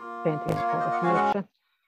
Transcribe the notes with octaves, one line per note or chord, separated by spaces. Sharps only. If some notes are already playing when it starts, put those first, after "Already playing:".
Already playing: A#3 F4
C#5 F5
A#4 C#5
C5 D#5
D#5 F#5
G#3 C#4 F#4 F5 G#5
D#5 F#5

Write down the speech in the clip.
Paintings for the Future.